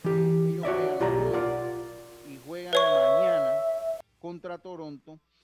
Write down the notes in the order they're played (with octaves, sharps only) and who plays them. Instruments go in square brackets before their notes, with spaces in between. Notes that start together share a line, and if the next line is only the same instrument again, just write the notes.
[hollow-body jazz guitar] E3 G4
F#4 C#5 D5 E5
B1 F4 G4 D5 A#5
F4 A#4 D5 F#5
[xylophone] B4 C#5 C#6 [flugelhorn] E5